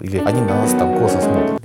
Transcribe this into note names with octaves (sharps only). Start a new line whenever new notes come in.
D4
D#3
B3
F#3
F#4
D#3
C#4
G#3
A3